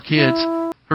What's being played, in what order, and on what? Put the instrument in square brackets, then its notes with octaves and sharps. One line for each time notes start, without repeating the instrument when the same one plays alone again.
[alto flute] E4